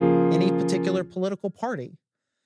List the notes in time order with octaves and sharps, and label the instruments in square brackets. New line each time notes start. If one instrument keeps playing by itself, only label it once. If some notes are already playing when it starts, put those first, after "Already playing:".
Already playing: [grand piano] C#3 F3 A#3 F4 G#4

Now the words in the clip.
any particular political party.